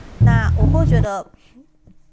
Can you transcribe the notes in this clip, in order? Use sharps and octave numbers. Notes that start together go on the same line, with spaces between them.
A1 A#2 D#3 G3
E1
F#1 D#3 C#4
A1 D#3 E3